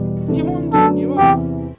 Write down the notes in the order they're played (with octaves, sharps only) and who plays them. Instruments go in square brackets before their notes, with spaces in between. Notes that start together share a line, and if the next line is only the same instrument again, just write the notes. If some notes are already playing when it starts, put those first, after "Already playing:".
Already playing: [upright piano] E2 B2 G3
D2 C3 E3 A3 D4
[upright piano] F#2 D3 F#3 B3 D4 [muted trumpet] A4
[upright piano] E2 C3 E3 [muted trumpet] G4